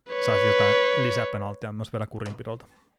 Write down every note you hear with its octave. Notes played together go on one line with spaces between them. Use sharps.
B4 C#5